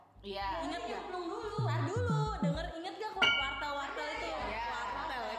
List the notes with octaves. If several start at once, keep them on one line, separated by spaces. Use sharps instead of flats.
A#2
F#2
D3
A1
E3
G#1
F6 C#7 F7 F#7